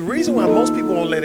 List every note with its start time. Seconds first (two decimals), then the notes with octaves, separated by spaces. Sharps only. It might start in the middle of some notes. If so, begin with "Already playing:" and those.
0.07 B3
0.17 F4
0.27 A#3
0.37 D#4
0.47 A4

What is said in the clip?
reason why most people won't let